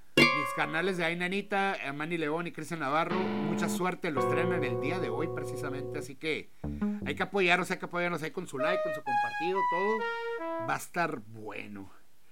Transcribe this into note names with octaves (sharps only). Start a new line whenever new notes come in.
C#5 C6 D6
G#3 F4 F#4 A4
B1 A#2 F#4 B4 C5 C#6
D2
G#3
G1
D#5
G#5
B5
A#4
E4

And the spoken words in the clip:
mis canales de Ainanita, Manny León y Cristian Navarro, mucha suerte, los estrenan el día de hoy precisamente. Así que hay que apoyarnos, hay que apoyarnos ahí con su like, con su compartido, todo. Va a estar bueno.